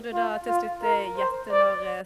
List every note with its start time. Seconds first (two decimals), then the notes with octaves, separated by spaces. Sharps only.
0.13 F4
0.48 F4
0.83 A#4
1.17 C5
1.52 D5